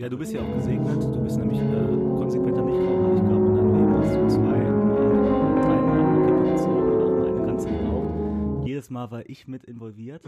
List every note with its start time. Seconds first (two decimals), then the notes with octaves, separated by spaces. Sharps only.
0.24 A3
0.40 C#2
0.55 C3
0.70 D#3
0.86 A3
1.01 A3
1.15 C#2
1.30 A3
1.46 C#3
1.61 A3
1.76 F#3
1.92 C#3
2.06 C4
2.22 F#3
2.37 C4
2.53 C4
2.67 F#3
2.82 F#3
2.98 G#2
3.13 F#3
3.29 G#2
3.44 G#2
3.59 A3
3.74 D#3
3.89 C#4
4.05 F#4
4.20 A2
4.35 A2
4.50 G#3
4.65 C#4
4.81 G#3
4.96 C#4
5.11 C4
5.27 C4
5.42 D#3
5.57 C4
5.72 D#3
5.87 D#3
6.03 F#3
6.17 C4
6.33 E4
6.48 C4
6.64 F#3
6.78 A4
6.94 A4
7.09 C4
7.25 E4
7.40 E4
7.54 G#3
7.70 D#2
7.85 D#2
7.99 G#3
8.16 G#3
8.31 G#3
8.45 C#3